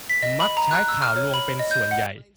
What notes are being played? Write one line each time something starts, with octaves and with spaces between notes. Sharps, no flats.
B6
D#5
B5
A#5
F#6
E6
F6
C#5
B5
D#5
G6
F#5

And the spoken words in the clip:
มักใช้ข่าวลวงเป็นส่วนใหญ่